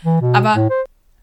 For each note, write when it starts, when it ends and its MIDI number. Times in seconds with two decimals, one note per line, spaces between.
0.05 0.17 52
0.21 0.44 47
0.55 0.68 45
0.70 0.82 72